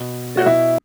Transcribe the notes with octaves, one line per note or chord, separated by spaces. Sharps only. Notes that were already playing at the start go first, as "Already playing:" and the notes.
Already playing: B2
F#4
B2 E4